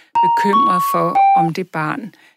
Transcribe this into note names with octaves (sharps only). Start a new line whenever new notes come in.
A#5
C#6
G5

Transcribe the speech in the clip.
bekymret for, om det barn